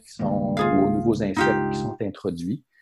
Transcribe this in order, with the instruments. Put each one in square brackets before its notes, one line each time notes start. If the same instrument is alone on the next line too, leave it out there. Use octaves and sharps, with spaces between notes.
[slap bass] C#2 D#3 A#3
[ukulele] F4 G#4 F5
[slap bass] C#2 G2 [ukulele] D#4 F4 G4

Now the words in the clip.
qui sont, ou aux nouveaux insectes qui sont introduits.